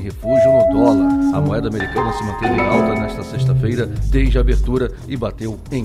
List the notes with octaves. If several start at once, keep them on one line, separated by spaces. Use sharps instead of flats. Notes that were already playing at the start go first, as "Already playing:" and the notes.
E5
C#4
D3
A6
G#4 G5 A#5 C6
F#3 B3 F4 F#5 A6 D#7
D5 B5 E6 C#7
A3 C4 G#4 E5
C3
G#2
G1